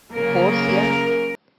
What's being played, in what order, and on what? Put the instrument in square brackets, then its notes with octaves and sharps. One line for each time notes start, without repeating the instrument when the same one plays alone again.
[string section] C#3 F#3 A#3 A#4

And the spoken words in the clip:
Porcia